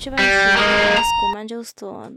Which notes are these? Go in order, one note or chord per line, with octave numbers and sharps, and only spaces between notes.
G3
G#3 A#3
A#5